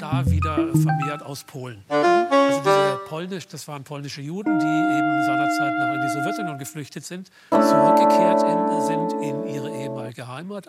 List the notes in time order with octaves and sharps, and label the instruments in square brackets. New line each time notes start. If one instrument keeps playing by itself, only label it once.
[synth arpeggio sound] C3
F2
D#6
E4
D#3
G5
E6
[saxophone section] D3
F4
C#4
G3
[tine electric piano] D#4 [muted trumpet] F5
[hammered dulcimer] A3 C#4 D4 E4